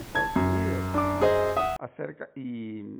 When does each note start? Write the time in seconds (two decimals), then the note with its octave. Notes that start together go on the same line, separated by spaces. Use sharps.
0.15 A5 G#6
0.36 F#2
0.94 D4 D6
1.21 G#4 C5 D#5
1.57 E5 F#5 D#6